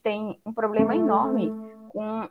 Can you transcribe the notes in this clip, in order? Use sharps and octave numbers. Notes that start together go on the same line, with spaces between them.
A3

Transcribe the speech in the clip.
tem um problema enorme com